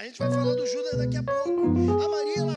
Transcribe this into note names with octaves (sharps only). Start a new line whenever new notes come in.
B2 F#3 B3 C#5
C#5
B4
C#2 B2 G#3 B3
C#5
F4
F4
F#2 F3 G#3 B3 D#4
F4
G#4
C#3 F#3 A#3